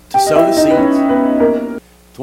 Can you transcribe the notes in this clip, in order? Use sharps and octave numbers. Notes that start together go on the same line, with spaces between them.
G4 G5
D#5
E4 E5
D#4 D#5
B4
C#4 C#5
B3 B4
A#3 A#4